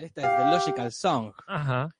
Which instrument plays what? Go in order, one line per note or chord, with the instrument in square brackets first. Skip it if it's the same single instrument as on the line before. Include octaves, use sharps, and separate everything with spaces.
[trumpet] G4 [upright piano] F5